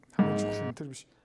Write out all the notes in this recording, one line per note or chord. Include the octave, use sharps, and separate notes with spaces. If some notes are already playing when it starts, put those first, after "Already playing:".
G#2